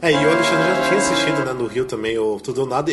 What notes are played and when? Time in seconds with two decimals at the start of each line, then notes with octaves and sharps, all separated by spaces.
0.12 D#2 C#4 E4 C5 F5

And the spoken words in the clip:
É, e o Alexandre já tinha assistido, né, no Rio também, o Tudo ou Nada.